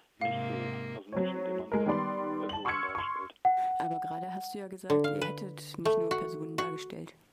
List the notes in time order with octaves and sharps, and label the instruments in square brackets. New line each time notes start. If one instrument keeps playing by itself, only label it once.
[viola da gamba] G#2 C3 A#3 [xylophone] F5
[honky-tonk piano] F#3 C4 C#5
G#3 A#4
D#3 G3 B3 D5 C6
A5 F#7
C6 C#6 E6 F6 G#6 C#7
C6 C#6
[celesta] F#5
[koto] D3
F5
B4
A3
F#4
F#4